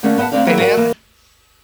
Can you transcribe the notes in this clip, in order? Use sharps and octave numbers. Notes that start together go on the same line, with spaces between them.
D3 A3 A#3 C#4 D4
B3 D#5 E5 F#5 A5
D2 C3 C4 D4 D5 F5
F#3 A#3 B3 E4 G#4 E5
F#4 A#4 D5 E5 F#5
E3 A#3